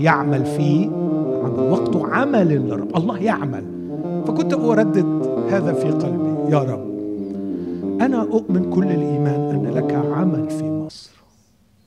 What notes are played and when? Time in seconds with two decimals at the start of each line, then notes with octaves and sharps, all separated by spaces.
0.08 D3
0.26 D3
0.36 D#3
0.41 D3
0.58 F3
0.75 D#3
0.92 F3
1.08 D#3
1.24 C3
1.41 A#2
1.57 C3
1.74 A#2
1.91 G#2
2.07 A#2
2.23 A#2
2.39 G2
2.55 G#2
2.74 G2
2.81 G#2
2.89 A#2
3.22 G2
3.54 F2
3.89 D3
3.97 D#3
4.04 F3
4.21 D#3
4.37 F3
4.54 D#3
5.20 C3
5.36 A#2
5.52 A#2
5.61 D3
5.69 C3
5.85 D#3
6.02 F3
6.18 D#3
6.35 D3
6.51 C3
6.84 G#2
7.16 G2
7.33 G2
7.50 F2
7.66 F2
7.82 G2
8.05 G#2
8.49 F2
8.81 D3
9.52 G2
9.59 G#2
9.66 A#2
9.73 C3
9.80 D3
10.03 D3
10.14 D#3
10.46 D#3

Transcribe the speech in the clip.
يعمل فيه عمل وقت عمل للرب الله يعمل. فكنت أردد هذا في قلبي يا رب. أنا أؤمن كل الإيمان أن لك عمل في مصر.